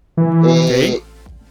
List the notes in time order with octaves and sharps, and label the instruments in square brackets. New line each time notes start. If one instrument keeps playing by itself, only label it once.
[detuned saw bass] E3